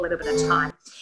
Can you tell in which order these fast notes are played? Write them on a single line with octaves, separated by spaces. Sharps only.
A4 E4 C4 D#3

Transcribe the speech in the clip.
little bit of time.